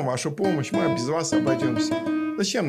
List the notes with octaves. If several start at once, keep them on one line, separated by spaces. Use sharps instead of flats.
D#4
E4
D#4
E4
D#4
D#4
E4
D#4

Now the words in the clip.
ваша помощь, мы без вас обойдемся. Зачем